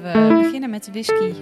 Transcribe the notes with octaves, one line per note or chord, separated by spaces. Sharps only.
A3
E4
A4